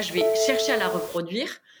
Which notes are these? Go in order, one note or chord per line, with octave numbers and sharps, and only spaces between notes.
A4 E5